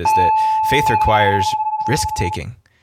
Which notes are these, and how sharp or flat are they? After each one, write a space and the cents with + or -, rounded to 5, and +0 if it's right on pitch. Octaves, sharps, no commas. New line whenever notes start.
A5 -15
A5 -45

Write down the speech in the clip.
Is that faith requires risk taking.